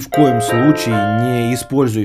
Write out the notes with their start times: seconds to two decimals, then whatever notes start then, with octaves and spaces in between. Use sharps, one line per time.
0.12 G#4 C5 E5 F5
0.48 D4 E4 F4 A4 C5 D#5
0.91 D5 F5 C6 F6